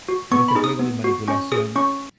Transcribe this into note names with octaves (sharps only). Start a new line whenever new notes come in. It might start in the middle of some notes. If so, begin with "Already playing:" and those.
F#4
B3 C#6
B5
D#4 G#4
D#6
B3
F#4
C#4 C#6
G#4 D#6
C#4 C#6